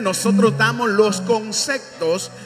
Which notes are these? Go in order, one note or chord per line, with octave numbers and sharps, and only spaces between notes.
G3
C#3
D#6
F#3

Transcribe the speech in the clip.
nosotros damos los conceptos